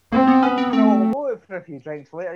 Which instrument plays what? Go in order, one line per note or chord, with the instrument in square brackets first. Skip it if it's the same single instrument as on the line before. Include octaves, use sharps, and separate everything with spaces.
[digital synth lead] A#3 [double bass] C4
[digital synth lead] B3
[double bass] B3 [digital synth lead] C#4
[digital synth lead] C4
[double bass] A3 [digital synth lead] C4